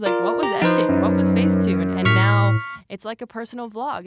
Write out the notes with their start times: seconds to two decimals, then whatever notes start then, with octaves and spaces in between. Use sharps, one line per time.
0.05 F4 A#4 D5
0.43 G4 A#5
0.62 F3 D#4 B4 C5
0.89 F#2
2.05 A2 C#6 F6 B6